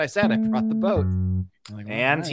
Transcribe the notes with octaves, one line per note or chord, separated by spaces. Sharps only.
A3
F#2